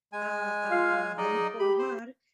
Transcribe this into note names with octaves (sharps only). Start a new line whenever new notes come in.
G#3 G#5
F4 F5
F#3 D#4 G#4 D5 D#5
G4 B5
C5